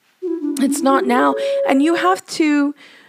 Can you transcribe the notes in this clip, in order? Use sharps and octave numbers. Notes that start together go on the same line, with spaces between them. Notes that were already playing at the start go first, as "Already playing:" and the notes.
F#4
E4
D4
C#4
D4
E4
F#4
G4
A4
C#5
C#5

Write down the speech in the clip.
It's not now. And you have to